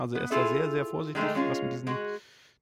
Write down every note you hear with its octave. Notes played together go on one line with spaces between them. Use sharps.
B3
E4 F4 G#4 A4
D#3 G#3 A3 D#4
G#3 C#4 F4
G#3 F#4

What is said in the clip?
Also er ist da sehr, sehr vorsichtig, was mit diesen